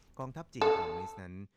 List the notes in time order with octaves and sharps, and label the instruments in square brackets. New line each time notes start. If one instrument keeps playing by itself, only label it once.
[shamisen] A4